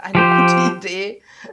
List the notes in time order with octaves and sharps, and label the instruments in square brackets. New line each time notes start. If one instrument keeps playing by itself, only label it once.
[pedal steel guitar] F3 G4 C5